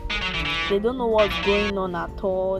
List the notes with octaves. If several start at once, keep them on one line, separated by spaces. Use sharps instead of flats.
G#3
F#3
E3
E3
D3
E3
F#3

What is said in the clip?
they don't know what's going on at all.